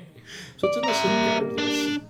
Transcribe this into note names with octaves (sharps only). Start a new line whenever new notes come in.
D5
E5 A#5
G3 A#3
D4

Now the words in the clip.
说真的是点儿比较信。